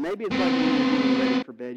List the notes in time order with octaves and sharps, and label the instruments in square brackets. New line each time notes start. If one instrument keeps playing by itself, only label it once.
[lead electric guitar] B3 C4